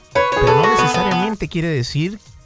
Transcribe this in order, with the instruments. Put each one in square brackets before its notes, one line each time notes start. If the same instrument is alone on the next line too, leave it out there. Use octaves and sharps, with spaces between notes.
[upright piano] B4 [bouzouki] C#5
[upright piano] G#4 [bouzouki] C#5
[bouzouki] B3 [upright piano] A4
[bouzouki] F#4
B3
B3
B3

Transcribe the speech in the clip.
Pero no necesariamente quiere decir